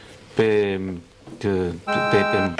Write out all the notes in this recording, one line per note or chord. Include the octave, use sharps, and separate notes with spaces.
G#3 G5 E6